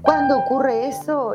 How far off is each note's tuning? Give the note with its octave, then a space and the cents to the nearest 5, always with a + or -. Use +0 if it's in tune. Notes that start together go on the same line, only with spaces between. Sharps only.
G5 +20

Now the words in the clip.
¿Cuándo ocurre eso?